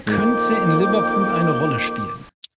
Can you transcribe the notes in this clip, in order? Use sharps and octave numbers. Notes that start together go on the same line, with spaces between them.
F2 D#3 A#3 G5 D6